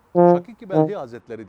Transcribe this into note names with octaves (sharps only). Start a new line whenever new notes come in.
F3
D#3